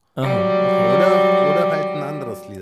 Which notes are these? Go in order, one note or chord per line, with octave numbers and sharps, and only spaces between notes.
F#3 G3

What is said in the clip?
Aha, okay. Oder, oder halt ein anderes Lied.